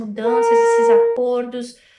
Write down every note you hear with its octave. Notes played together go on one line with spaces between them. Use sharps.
A#4